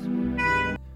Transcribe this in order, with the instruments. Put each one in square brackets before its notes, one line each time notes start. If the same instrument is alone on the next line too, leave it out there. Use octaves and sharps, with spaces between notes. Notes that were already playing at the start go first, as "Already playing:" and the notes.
Already playing: [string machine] E3 G3 B3
[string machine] G2 D#3 G#3 [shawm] B4